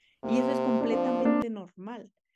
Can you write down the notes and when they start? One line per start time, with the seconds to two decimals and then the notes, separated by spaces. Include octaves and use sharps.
0.24 C3 A#3
0.81 D4
0.91 F3 C4
1.20 C4
1.25 A#3 D4